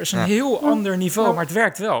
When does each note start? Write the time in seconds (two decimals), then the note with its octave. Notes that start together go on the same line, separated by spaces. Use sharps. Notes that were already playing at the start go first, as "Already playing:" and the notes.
0.62 D4
1.21 A#3